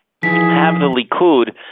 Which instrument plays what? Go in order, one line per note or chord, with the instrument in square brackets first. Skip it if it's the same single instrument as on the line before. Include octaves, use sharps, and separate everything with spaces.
[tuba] E3 [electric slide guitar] F3 D#4 E4 [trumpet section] G#4 [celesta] B6